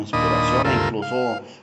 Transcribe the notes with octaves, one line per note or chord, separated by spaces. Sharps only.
D#2 A#2 D4 D#5 B5 D#6
D2 G2 F4 A4 A#4 E6
F5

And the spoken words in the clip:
inspiración e incluso